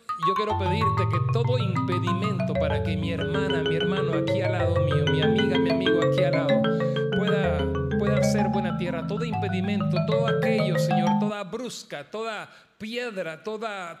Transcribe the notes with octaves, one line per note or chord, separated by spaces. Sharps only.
D#6
C#6
C6
F#2 A5
D#3 A5
A2 C#6
A2 D#6
C3 D#6
C3
A2
E3
C4 D#6
A2 D#6
F#3 C6
C3 D#6
F#3 E5
E2 C#5
G#2 A4
F#3
C#4
D#3 G#4
C4 A4
C4 G#4
D#3 G#4
F#3 G#4
C#3 A4
E4 C5
A2 C#5
A2 D#5
F#2 C5
C#3 C5
D#3 A4
C4 G#4
A3 A4
C4 G#4
C4 A4
C4 E5
D#4 A4
C#3 C5
D#3 C#5
C#4 D#5
A3 C#5
E3 A4
C#3 C5
C#3 A4
F#3 G#4
D#3 A4
E2 C5
C4 G#4
C#3 G#4
G#3 A4
C#3 C5
C#5
G#3 D#5
A3 G#5
A3 G#5
E3
C4
E3
E3
G#2 F#5
F#3
G#3
D#3
E3 E5
C#3 C#5
E3 A4
A3 C5
D#3 D#5
D#3 C5
G#3 F#5
G#3 A5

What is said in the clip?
yo quiero pedirte que todo impedimento para que mi hermana, mi hermano aquí al lado mío, mi amiga, mi amigo aquí al lado, pueda pueda ser buena tierra, todo impedimento, todo aquello, Señor, toda brusca, toda piedra, toda,